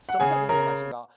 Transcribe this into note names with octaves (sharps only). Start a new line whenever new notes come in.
F#5
C#3 G#4 G#5
C#3 A#4 A#5